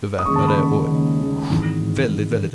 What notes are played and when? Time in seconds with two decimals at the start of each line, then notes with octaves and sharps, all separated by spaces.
0.19 D#6
0.25 D#2 C#3 G#3 C#4 C#6
0.36 A5
0.47 B5
0.56 D#2 C#3 G#3 C#4 C#6
0.89 D#2 C#3 G#3 C#4
1.19 D#2 C#3 G#3 C#4
1.49 G#1 G#2 E3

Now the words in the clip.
beväpnade och väldigt, väldigt